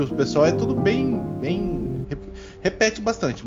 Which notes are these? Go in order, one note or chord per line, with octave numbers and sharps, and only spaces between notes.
A#2 F3 A#3 D#4
G#2 D#3 G3 C4 F4
F2 C#3 G#3 D#4 G4
D#3 G#3 C#4 F4 G#4
F3 A#3 C#4 F4
C3 F3 G#3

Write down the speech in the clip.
O pessoal é tudo bem. bem rep- repete bastante.